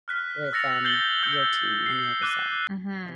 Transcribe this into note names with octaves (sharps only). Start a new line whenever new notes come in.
F6 F#6 B6
E6 A6 A#6 C#7 F7
G6 A6 C7 C#7 F#7 G7
E6 G6 C#7
C7
D6 F#6 D#7